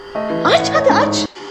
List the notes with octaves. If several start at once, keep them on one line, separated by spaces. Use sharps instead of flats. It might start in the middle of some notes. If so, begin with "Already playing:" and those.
A3 D#5
E3
A2
F#5
A2
A3 C#5
G#2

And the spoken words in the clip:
Aç hadi aç.